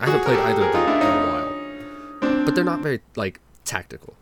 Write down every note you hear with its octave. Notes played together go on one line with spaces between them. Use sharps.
F#4 G#4
A#4
G4 A4
G#4 A#4
D#4 F4
D4 E4
C#4 D#4
C4 D4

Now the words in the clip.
I haven't played either of them in a while, uh, but they're not very like tactical.